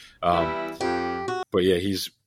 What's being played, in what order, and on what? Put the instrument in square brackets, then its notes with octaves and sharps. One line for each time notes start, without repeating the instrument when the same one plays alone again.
[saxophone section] E3 G3 B3 E4
[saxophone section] F2 [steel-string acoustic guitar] G4
[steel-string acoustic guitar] F#4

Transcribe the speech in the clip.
um, but yeah, he's